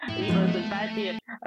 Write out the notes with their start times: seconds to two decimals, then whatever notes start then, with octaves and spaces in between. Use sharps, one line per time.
0.08 A2 E4
0.22 D#4
0.28 F3 G#3 B3
0.48 A3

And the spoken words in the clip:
і в результаті